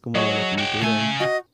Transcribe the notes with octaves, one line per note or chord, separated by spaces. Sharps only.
F#3 G#4 C#5 D#5
F#4 G5
C#3 A3 G#5
F#4 D#5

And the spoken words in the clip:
¿Cómo va la pintura?